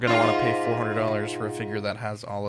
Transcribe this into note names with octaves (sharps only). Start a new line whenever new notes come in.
G#2 B2 F4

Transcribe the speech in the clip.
going to want to pay four hundred dollars for a figure that has all